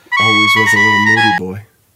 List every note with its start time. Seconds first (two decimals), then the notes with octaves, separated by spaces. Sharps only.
0.12 B5
0.17 C#6
0.47 C#6
0.56 B5
0.67 A#5
0.76 B5
1.06 A#5
1.17 G#5